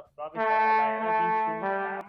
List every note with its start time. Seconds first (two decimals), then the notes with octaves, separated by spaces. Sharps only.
0.37 A3
1.00 A3
1.62 G3